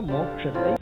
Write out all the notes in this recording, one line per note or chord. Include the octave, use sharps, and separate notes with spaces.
G3 D4 F4 A4
A2 F3 C4 F4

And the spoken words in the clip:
மோக்ஷத்தை